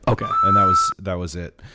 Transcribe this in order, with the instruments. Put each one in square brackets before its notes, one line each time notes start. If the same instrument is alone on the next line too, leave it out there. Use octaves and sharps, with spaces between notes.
[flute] D6
E6